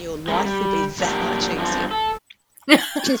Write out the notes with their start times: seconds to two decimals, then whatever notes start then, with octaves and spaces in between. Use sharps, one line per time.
0.28 G#3 A3 C#4 A#4
0.45 G3
1.00 A#2 F#3 D4 D#4 F#4 G4
1.56 E2 G2 D#3 F3 C4
1.91 A4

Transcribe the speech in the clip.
your life will be that much easier.